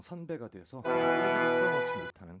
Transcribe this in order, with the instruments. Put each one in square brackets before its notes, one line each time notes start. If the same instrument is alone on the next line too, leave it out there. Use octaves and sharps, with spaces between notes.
[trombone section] B2 E3 [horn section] B4